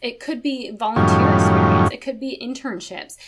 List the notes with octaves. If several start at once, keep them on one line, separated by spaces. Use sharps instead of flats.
F#2 A2 D#3 F3 G3 C#4